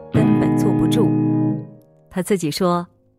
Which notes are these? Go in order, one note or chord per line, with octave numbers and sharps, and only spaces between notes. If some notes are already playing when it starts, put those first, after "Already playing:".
B2 D#3 G#3 B3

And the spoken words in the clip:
根本坐不住，他自己说